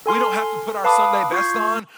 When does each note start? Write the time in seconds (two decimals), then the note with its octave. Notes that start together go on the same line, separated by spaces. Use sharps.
0.06 A4 G#5 C6 F6
0.84 B4 F5 A5 B5 D6 D#6
1.32 F4 C#6 G6 G#6 C7
1.54 A3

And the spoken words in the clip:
We don't have to put our Sunday best on.